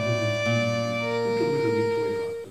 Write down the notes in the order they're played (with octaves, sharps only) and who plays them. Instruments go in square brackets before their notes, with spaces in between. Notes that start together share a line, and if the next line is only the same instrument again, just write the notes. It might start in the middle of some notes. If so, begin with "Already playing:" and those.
Already playing: [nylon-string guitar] A2 [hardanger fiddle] D5
[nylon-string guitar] A#2
[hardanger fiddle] A#4